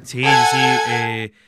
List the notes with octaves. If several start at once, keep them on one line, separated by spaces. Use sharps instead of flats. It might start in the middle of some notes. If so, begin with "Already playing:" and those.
A4 F#5 G#5 G#6